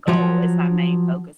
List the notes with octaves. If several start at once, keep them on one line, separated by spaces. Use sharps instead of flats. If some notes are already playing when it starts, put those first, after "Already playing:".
F3 F#3